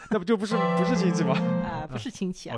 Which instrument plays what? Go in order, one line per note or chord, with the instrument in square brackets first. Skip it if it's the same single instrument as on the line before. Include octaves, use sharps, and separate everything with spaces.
[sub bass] F3 [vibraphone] B4 G5 C6 [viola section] D5 E5
[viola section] D3 [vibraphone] G#3
[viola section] A#3 C5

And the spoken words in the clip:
那不就不是不是亲戚吗？啊，不是亲戚啊。